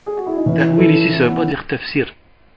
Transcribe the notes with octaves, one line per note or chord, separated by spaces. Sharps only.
G#4
F#4
E4
D#4
E3 C#4
E4 A4
C#4 E4
B3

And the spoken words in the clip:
Ta'wil ici, ça ne veut pas dire tafsir